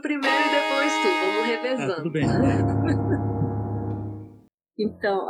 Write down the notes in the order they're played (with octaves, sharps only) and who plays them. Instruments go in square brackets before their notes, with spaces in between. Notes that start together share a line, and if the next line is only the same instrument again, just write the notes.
[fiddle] D#4 G#4
[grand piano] D1 G#1 D#2 C#3 E3 F4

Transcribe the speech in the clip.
primeiro e depois tu. Vamos revezando. Ah, tudo bem. então,